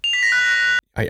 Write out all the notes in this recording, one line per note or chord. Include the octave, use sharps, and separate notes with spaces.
F7
B6
A#6
F#6